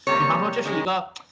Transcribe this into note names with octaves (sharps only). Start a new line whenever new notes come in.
C3 G3 A#3 C#5
D#3 G#3 C#4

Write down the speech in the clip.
比方说，这是一个。